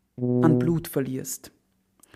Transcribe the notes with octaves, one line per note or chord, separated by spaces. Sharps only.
B2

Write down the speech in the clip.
an Blut verlierst.